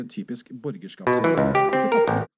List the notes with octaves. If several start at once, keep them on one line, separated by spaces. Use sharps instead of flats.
B2
E3
C#2
G4
C4
A#4
A1